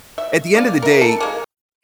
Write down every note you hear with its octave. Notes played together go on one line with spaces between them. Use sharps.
E5
D5 F5
A#4 E5
A4
G#3 A#3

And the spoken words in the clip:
at the end of the day,